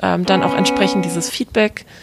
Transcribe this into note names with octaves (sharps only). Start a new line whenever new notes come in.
B3 C#4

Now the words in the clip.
ähm, dann auch entsprechend dieses Feedback